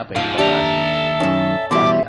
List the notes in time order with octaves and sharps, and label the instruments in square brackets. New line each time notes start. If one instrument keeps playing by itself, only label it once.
[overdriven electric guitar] G#2 F3 [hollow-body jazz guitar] F5
[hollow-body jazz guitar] D#2 G4 [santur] D4 [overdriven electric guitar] A4 A#5 [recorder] E5
[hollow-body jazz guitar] F#2 D#3 [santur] C#4
[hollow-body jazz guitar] B2 E3 G3 [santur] E5 C6 [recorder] D6